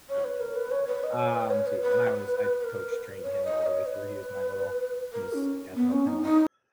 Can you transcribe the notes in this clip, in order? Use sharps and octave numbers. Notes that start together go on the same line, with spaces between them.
C#5
B4
A#4
B4
C#5
B4
D#5
C#5
B4
C#5
B4
B4
B4
A#4
B4
C#5
D#5
C#5
B4
A#4
C#4
B3
C#4
D#4
D#4